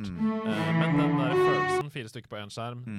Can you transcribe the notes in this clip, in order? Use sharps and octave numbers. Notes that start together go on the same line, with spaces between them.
A3
E3
D3
F#4